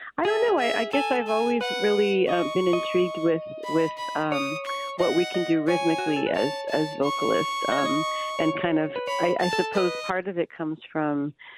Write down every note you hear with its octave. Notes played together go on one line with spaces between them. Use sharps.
G#4 E5
E5
A4 G#5
G#5
B4 F#5
D#5 C#6
D#5
B5
B5
C#5 D#6
C#6
D#5 F#5
D#5
C#5 G#5
F#4
G#4
A4
B4
C#5 A5
A5
C#6
D#5
C#5
D#5
C#5
B4
C#5 B5
A5
A4
B4 D#5